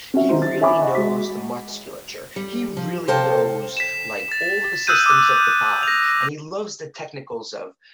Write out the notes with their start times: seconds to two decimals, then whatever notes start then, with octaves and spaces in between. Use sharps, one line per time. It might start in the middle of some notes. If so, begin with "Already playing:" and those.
0.14 C#4 F#4 E5
0.29 D#3 D#4 F4 C5
0.42 A6
0.61 C#5 E5 G#5 B5 D6
0.81 D#5 F#5 C#6
0.95 G#3 F#4 B6
2.36 G3
2.77 F3
3.08 C3 A4 C5 F5 G5 A5
3.77 B6 E7
4.32 A6
4.87 D#6 E6 F#6 G6 D#7
5.06 D6 F#6
5.83 A#6 F7